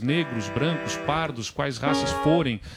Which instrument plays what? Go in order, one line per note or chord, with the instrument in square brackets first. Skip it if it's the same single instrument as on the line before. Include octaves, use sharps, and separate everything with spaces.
[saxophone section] E3 G3
[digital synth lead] C#4 [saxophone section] G#4 A#4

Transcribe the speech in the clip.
negros, brancos, pardos, quais raças forem,